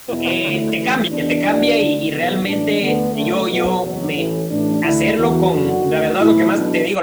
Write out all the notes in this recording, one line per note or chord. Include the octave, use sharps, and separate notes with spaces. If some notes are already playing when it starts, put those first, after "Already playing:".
E2 B2 E4
D2 D3
A1 A2 E3
E2 B2 D4
E2 B2
D2 D3
B1 A2 E3 B3
A1 A2 E3 D4
D2 D3 B3
F#1 F#2 D3 A3
B1 B2
F#1 E2 B2 F#3
A1 A2 E3
A1 A2 E3 D4
D2 D3 E4
E2 E3 F#4
F#1 F#2 D3 F#4
D2 D3
B1 A2 E3 E4
B1 B2 D4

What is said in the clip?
eh, te cambia, te cambia y, realmente yo, yo me hacerlo con, la verdad lo que más te digo,